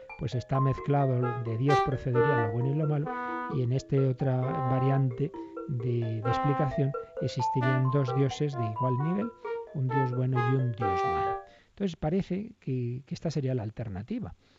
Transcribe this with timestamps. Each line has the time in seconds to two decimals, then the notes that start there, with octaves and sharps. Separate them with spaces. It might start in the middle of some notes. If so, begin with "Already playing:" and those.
Already playing: C5
0.10 G#5
0.32 D#5
0.55 C6
0.78 F#4
1.00 E5
1.23 G#4 B4
1.46 F#4
1.69 F#4 G4
1.92 D5
2.14 D4 A#4
2.38 F5
2.61 E4
2.83 B4
3.06 B3 G#4
3.28 E4
3.51 G#4
3.74 D#5
3.97 B4
4.20 G5
4.43 C4 G4
4.65 D#5
4.88 C5
5.11 G4
5.34 E4
5.57 B4
5.80 G4
6.02 D#5
6.25 C4 B4
6.48 G5
6.71 E5
6.94 B4
7.17 C5
7.40 A5
7.62 D4 E5
7.85 C6
8.08 G4 B4
8.31 F#5
8.53 F4 D#5
8.76 B5
8.98 F4 F#4
9.22 B4
9.45 G#4 A#4
9.67 D#5
9.90 D4 A4
10.12 B4
10.36 F#4 G#4
10.59 D5
10.82 G4 B4
11.04 F5
11.27 D5